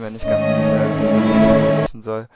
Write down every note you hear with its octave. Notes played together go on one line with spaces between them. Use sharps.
G#2 D#3 A3 C#4 D#5
E4